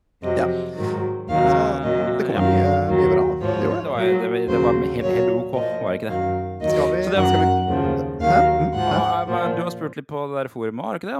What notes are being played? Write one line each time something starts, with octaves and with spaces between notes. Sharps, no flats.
F2 C3 F#3 D#5
G#2 D#3 F#3
D#2 D#3 F#3 F5
A#2 F#3 D#5
F#2 D#3 F#3 F5
D#2 D#3 F#3
G#2 F3 C#5
A#2 F#3
D#2 C#3 F#3 C5
A#2 F#3 C#5
A#2 F3 D#5
F#2 D#3 F#3 F5
D#2 D#3 F#3 D#5
F#2 D#3 F#3 F#5
D#2 C#3 F3
D#2 D#3 F#3 F5
G#2 F3 F#5
A#2 F3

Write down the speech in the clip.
Ja. Så Det kommer mye, mye bra, da. Det gjorde det. Det var, det var, det var helt, helt OK, var det ikke det? Skal vi, det- skal vi Hæ? Mm, hæ? Du har spurt litt på det der forumet, har du ikke det?